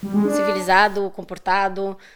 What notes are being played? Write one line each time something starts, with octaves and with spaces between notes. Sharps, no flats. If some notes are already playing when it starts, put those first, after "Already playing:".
G3
G#3
D4